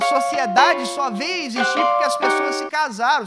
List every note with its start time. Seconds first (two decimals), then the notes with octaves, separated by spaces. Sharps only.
0.01 C#5 F5
0.34 F4
0.57 F4 C#5 B5
1.56 G4 C5 F#5
1.77 D5 F5 C6
2.22 D#4 G4 C#5 F#5